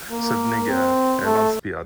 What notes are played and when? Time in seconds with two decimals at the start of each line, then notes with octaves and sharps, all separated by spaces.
0.11 A#3
0.68 C4
1.24 A3